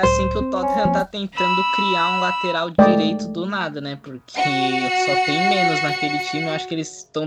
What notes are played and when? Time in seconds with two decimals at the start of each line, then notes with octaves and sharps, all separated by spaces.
0.03 C#2 A2 F#3 C5
0.41 C4
0.62 C#4
0.85 F3 A#3 C4
1.34 B5 E6
2.78 G#3 A3 D5 D#5 G5
4.38 F#4 F#5 C#7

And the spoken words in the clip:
assim que o Tottenham tá tentando criar um lateral direito do nada, né? Porque só tem menos naquele time. Eu acho que eles estão